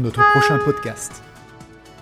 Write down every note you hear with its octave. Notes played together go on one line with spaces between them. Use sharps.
G#4